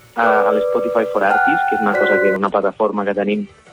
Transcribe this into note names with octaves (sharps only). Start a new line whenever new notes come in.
A#4 B4 D5 D6
F#5 G5 A5 F6 F#6
F#4 C5 D5 F#6 B6